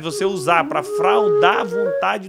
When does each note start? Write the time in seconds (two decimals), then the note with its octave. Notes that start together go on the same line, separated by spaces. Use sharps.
0.10 G#4
0.19 F#4
0.58 C#4
0.67 D#4
0.76 F#4
0.86 G#4
1.53 A#4
1.69 A#4
1.86 C#5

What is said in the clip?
você usar para fraudar a vontade